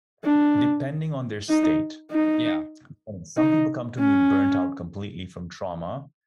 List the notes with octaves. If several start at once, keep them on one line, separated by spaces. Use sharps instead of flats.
D4
D#4
D#4
D#4
C#4